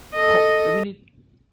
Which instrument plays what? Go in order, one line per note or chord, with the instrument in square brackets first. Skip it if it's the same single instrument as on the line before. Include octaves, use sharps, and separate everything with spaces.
[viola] A4 D#5